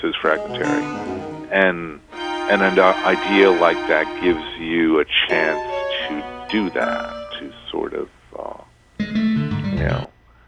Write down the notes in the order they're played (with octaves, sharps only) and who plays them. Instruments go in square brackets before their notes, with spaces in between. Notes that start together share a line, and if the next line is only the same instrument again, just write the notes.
[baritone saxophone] G#3
G#3
B2
D3
B3
G#2
F#2
D#3
D#4
[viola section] D#4 F4 G5
[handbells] F#4 G4 D#5 [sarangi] A5
[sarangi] C#5
B3
[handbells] A#5
[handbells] A#3 E6 [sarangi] D5
[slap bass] G#3
A3
D3
G#2
G3
C#2
C3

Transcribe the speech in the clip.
is fragmentary, and and an idea like that gives you a chance to do that, to sort of, uh, you know,